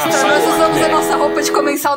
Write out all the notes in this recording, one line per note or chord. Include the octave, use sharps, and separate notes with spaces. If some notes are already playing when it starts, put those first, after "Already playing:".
E4 G#4